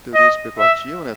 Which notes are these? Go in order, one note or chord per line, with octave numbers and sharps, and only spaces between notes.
D#5
E5